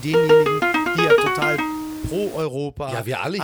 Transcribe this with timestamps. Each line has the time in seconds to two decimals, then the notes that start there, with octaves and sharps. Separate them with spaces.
0.13 A#4
0.29 A#4
0.46 G#4
0.62 F4
0.74 D#4
0.86 F4
0.98 G#4
1.10 A#4
1.18 G#4
1.26 F#4
1.42 F4
1.58 D#4